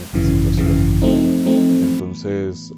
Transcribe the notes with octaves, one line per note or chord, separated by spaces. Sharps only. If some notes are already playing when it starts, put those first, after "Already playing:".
G#1 F#2 C#3 E3
G#1 F#2 C#3 E3
F3 A3 C4 D#4
F3 A3 C4 D#4